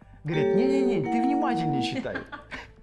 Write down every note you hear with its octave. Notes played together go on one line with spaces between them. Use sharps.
G3 A#3 G4 A4 C#5
A#3 E4 A#4 F#5